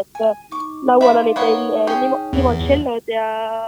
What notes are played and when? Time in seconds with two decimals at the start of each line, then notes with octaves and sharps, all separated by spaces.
0.15 G#5
0.52 D#4 C#6 D6
1.01 E4 F4 E5 B5 D6
1.36 A#3 B3 C#5
1.87 C#4 G#4 G5
2.33 E2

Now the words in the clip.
et laual olid neil eh, limoncellod ja,